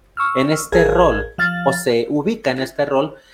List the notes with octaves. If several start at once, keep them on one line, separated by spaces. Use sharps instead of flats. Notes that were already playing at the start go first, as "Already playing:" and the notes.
C#6 E6 F6
A1 G#4 A#4 F5 G#6
F3 F5 F6 A6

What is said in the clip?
en este rol o se ubica en este rol